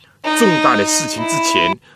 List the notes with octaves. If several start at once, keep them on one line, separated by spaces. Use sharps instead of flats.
D#4
E4